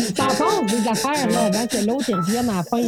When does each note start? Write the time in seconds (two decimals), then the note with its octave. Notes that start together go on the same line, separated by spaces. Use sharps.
0.20 G#2
0.41 A4
1.24 F3
1.36 D#5
2.13 E6